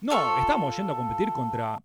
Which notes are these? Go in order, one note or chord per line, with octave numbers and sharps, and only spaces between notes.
F4 A4 C#6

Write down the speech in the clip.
no? Estábamos yendo a competir contra.